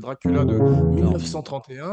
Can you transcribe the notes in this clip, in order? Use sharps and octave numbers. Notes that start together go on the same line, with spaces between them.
F2
C3
A2
C#3
E2